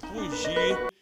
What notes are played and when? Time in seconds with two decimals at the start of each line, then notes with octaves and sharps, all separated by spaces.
0.03 D#4
0.18 D4
0.32 B4
0.45 D#5
0.56 B4
0.70 F#4